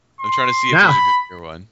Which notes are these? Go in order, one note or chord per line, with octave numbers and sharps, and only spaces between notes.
C6
B5